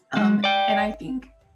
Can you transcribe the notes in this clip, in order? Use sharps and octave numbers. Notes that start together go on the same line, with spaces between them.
G#3
D5 G5